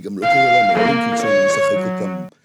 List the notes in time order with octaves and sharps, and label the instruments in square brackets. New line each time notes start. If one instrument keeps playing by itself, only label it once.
[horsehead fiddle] F5
A#3
C#5
F#3